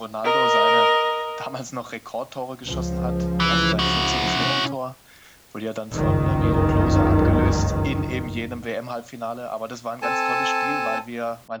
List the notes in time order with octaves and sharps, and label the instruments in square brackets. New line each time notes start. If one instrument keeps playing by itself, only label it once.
[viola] A#4 D#5
[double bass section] C#2 F3
[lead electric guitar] E3
E4 F#4
[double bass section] C3 C#4
F#1 C#2 G2 D#3
[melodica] C4 A4 G#5 A5